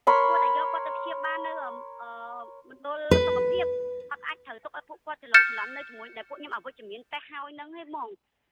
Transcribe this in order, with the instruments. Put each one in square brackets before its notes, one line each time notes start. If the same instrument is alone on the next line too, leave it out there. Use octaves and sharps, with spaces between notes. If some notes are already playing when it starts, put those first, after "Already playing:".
[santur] A#4 C#5 B5 C6
[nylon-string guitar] B4
[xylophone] F6 G6 A6 C#7 E7